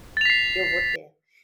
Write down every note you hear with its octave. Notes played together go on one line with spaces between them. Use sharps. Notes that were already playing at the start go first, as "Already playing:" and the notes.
A6 B6 C7 F7